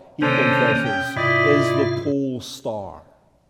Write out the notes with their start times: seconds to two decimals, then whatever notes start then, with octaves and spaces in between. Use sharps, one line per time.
0.22 C3 D#3 A#3 C#4 D4 A4 C5
0.84 B2 G5
1.17 G#2 C3 E4 F4 D5 D#5